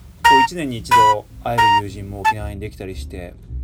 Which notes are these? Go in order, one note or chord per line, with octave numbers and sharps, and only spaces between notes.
A#5
B5
A#5
A5